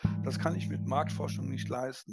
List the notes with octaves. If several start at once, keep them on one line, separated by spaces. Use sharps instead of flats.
G#2 E3 G3